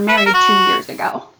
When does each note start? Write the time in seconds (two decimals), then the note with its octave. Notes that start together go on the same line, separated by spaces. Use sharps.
0.09 B4
0.17 E5
0.26 A#4
0.34 F#4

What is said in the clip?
married two years ago.